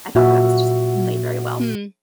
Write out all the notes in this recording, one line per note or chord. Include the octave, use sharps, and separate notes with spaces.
A#2 F#4 E5